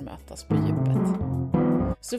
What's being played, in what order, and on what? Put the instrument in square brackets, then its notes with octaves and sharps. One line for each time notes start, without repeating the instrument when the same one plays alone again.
[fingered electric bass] G#2 D#3 A3
C3
F#3 G#3 A3
F2 C3
D#3 F3 G3 B3
C2 G2 F3 G3